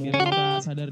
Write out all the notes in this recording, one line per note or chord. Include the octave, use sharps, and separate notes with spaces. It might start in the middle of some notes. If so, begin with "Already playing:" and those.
C#4
F#4
F4
G4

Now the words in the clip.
biar Semut. kita sadar